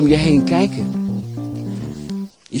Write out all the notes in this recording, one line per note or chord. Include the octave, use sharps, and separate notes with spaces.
C2
F#3
C4
C3
C3
G3
G3
A#2
A#2
D4
A#2
G3
D2
D2
G3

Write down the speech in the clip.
om je heen kijken? Je